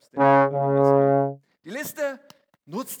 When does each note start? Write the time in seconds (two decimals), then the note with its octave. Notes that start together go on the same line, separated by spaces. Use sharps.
0.18 C#3
0.53 C#3